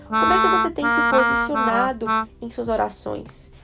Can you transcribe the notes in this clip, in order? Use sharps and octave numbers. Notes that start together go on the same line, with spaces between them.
A3
A#3
A3
A#3
A3
G3
A3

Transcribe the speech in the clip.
como é que você tem se posicionado em suas orações?